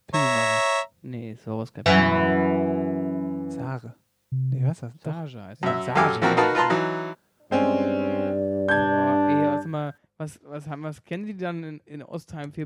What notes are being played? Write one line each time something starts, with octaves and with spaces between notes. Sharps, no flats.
C#5 E5 A#5
F#2 E3
C3
F#2 E5
F#2 G4 A4 F5 G#5 D6
E3 F3 C4 F#4 A#4
D#4 F#4 A#4 B4 F5 A5
F4 B4 A5 A#5 C6
E3 F#3 D#4
G2 G#3 C4 C#4 D5
D4 G6 G#6